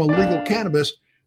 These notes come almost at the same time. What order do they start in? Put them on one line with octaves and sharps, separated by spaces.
D5 D4 F5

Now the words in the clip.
of legal cannabis